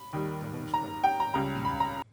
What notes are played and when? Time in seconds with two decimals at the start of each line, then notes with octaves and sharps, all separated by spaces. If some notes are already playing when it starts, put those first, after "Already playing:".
Already playing: B5
0.13 D#2 D#3 G3
0.74 A#5
1.04 G5
1.20 A#5
1.34 C#2 C#3 G3 A#5
1.65 B5
1.80 A#5